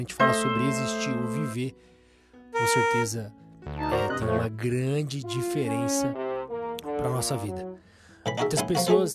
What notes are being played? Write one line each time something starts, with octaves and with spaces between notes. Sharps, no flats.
A3 C5 D#5 E5
A#4
D2
D#4 A5
F#4 A#4 C5 D5 A#5
G2 C3 D#5 F#6
F2 A2 F3 A3
F4
C#4
C3
A#3
D3
A#2
F#3
A2 E3 B5
D4 D#4 F#4 G#4 A#4 E5
A1 D#2 E4 F#5 G#5 C6
F3 A#3 F#4
G#3 A3 G#4 A4 C5